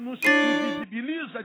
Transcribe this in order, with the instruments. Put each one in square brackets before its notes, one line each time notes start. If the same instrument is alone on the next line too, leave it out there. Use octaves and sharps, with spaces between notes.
[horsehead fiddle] D4 E4 [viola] C#5 D5 [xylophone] A6 C7 D#7